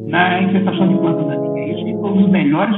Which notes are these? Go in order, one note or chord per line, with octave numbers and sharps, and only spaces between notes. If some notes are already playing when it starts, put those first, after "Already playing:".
Already playing: A2 F#3
C#3 E3 G#3 E4
A2 F3 G#3